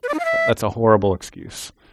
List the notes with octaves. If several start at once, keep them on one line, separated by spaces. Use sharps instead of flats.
B4
D5
D#4
F5
E5